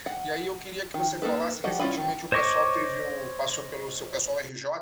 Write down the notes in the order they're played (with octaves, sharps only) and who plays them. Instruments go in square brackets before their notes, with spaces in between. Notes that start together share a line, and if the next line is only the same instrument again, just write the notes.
[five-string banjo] F#5
D#3
A#3 C4 D#4 A4 B4
F3 G3 F#4 D#5 F#5
C#4 E4 F4 G#5 B5
D#3
[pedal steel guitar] C5 C#5 D#5 C#6 D6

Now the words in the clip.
E aí eu queria que você falasse, recentemente o pessoal teve o, passou pelo seu pessoal RJ,